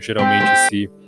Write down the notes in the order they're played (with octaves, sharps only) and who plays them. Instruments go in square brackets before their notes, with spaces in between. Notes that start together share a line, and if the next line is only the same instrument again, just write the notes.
[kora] C4 [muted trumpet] G4
[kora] C4